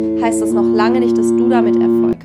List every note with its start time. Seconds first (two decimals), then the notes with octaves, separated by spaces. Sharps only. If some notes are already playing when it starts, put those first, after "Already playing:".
Already playing: A2
0.51 A#2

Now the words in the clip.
heißt das noch lange nicht, dass du damit Erfolg